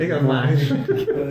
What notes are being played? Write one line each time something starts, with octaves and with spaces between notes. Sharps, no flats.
C3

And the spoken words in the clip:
Igen, más.